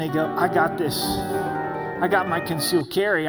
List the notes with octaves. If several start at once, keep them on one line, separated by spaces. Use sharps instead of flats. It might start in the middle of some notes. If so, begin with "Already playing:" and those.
Already playing: A#2 F#3 D#4 A#4
A#3 F#4
D3 G4
A#2 G4
G3
D#3
F#3
G2 G4
F#3
D#3 F#4 G4
F#3 C5
A#4
A#2 A4
A#4
A3
A#4
G2 C5
D3 D5
A#2 D#5
A3
D3 D#5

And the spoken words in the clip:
they go, I got this. I got my concealed carry.